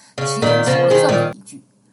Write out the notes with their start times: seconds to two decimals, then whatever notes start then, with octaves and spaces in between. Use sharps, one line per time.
0.18 C#3
0.42 A#2 D#3
0.66 C#3 F3
0.90 D#3 G#3
1.09 A#2 D#3